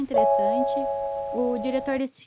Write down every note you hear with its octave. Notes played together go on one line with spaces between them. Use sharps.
C#5 E5 G#5